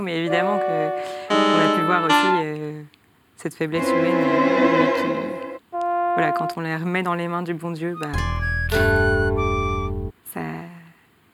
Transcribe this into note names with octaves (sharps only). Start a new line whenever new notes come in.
F#4 D5
G3 G#3 D#4 A4
D4 F4 A5
C4 C#4 E4 F4 B4 C5
F4
D#6
E1 D5 G#5 C6
G#6
G2 A3 F#6
D6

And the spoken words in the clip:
mais évidemment qu'on a pu voir aussi cette faiblesse humaine, mais qui, voilà, quand on les remet dans les mains du bon Dieu, bah, ça,